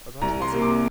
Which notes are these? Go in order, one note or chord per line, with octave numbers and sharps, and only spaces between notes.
C2 A#5
C6
C3 A#3
D6